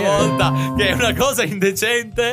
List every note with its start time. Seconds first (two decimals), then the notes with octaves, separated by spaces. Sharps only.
0.19 C3 C5
0.42 C#3
0.75 E1 B3 C4